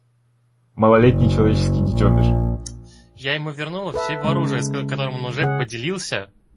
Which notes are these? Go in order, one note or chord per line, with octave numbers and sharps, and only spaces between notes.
F#1
A#1
A4 B4 E5
C#3 G#3
C#3 C#4 G#4 F#5